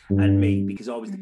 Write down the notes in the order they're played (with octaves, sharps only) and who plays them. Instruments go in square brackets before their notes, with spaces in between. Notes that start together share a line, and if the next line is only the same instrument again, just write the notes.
[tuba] G2